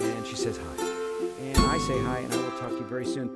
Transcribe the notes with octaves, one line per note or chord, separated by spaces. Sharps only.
G#1 C#3 B3 C#6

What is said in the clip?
Says hi. And I say hi, and I will talk to you very soon.